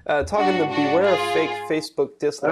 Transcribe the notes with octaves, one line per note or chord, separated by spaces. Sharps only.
G#2 D4 F#4
D4 F#4
F4 G#4